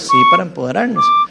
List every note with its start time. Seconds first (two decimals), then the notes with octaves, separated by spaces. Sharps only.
0.09 C#6
0.96 D6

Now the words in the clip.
Sí, para empoderarnos